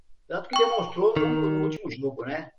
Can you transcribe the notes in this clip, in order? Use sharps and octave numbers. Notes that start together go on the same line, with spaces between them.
G5 C#6
D#3